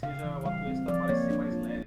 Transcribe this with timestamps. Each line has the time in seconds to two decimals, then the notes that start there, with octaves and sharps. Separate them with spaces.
0.03 C#3 F5
0.24 E3
0.45 G3 F5
0.67 C4
0.88 F3 D5
1.09 A#3 C#5
1.30 D4
1.52 F4